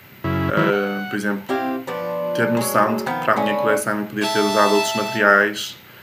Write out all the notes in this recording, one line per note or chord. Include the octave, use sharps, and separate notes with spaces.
F#2 C#3 E4
D#3 E3 F#3 E4
F#5
C4 E4 G4 F5
F3 B3 D4
F#3 G#3
D#3 F3 B3
D3 B3 C#4
E5 A5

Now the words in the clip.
uh, por exemplo, ter noção de que para a minha coleção eu podia ter usado outros materiais